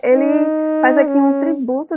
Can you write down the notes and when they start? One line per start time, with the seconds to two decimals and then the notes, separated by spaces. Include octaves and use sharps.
0.14 D#4
1.07 C#4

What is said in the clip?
ele faz aqui um tributo